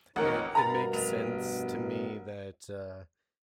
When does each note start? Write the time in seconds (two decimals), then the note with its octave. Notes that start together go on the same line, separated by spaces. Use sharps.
0.16 A1 F2 D#3 D#4 A#4 C#5 F#5
0.55 G2 B2 B3 A#5 B5 A6
0.93 F1 F7